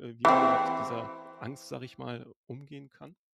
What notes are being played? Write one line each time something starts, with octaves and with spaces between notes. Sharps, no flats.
E3 C4